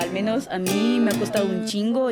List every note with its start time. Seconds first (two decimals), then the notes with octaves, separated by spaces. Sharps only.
0.01 F2
0.66 D4 D#4 G4 G#4
1.11 A#2 D3
1.36 A3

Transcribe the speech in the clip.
Al menos a mí me ha costado un chingo